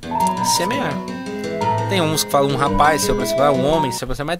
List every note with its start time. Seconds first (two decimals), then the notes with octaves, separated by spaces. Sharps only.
0.03 E2
0.11 A5
0.15 A#5
0.20 F#3
0.28 B5
0.37 B2 A#5
0.55 E2 B5
0.73 E2
0.91 F#3
1.08 C4
1.26 G#3
1.44 E3
1.61 A2 A#5
1.78 C4
1.96 G#3
2.14 C4
2.32 G#3
2.50 D#3
2.66 G2 B5
2.84 C4
3.02 G#3
3.20 E4
3.38 B3
3.54 F#3
3.72 B2 A#5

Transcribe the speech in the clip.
semear. semear. Tem uns que falam um rapaz saiu para semear, um homem saiu para semear, mas